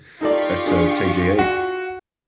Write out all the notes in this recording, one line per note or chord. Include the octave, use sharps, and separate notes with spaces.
D#4 F4 G4 A4 D5 C#6
D4 G#4
F#4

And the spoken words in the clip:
at uh, TGE.